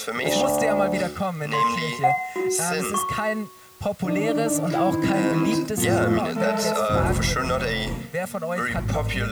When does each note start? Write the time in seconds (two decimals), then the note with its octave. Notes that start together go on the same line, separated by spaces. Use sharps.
0.23 D2
1.53 C6
2.03 F#5
2.36 F#4
2.94 C#6
4.05 D#3 D4
4.71 E4
4.86 D#3 C4
5.77 F2 A2 F3 B3
6.36 G#3 A4 E5
6.89 F1 A#1
7.36 F1 D2
7.87 A#3
8.71 G#1 A2